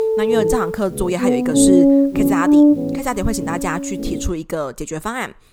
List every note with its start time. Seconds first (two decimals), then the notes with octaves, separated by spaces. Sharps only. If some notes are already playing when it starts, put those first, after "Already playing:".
Already playing: A4
0.28 A1 G#2 E3
0.88 C#2 B2 G#3 B3
1.19 B3
1.50 B1 B2 A3 C#4
2.11 E2 D3 F#3 B3 C#4
2.42 D4
2.72 A1 G#2 E3 G#3 B3 C#4
3.03 C#4
3.34 B1 A2 G#3 B3
3.94 A1 A2 G#3 B3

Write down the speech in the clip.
那因为这堂课作业还有一个是 case study，case study 会请大家去提出一个解决方案。